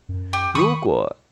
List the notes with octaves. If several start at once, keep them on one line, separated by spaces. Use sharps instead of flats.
F#2
G4
D#3 B5 C#6 D#6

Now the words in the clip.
如果